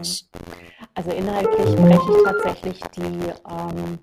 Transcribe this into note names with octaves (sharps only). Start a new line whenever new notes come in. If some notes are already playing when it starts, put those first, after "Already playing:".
A4
G#2
F3
C6
G#4
F6
A4